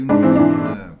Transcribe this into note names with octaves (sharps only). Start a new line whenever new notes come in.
G#2 D4
E3 C4
E3 D4